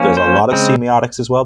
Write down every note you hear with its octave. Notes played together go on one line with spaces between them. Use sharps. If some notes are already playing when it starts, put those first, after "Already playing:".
Already playing: F3 A#3 C#4
C5
C#3 G#3 C4